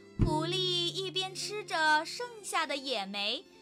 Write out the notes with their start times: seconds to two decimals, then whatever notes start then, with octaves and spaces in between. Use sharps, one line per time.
0.19 D3 F4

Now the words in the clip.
狐狸一边吃着剩下的野莓，